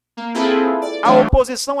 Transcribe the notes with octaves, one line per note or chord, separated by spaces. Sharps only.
A#3
C4 E4 F4 G#4 A4 B4
D5
E3 F#3 A3 D4 F4 C#5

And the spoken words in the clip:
A oposição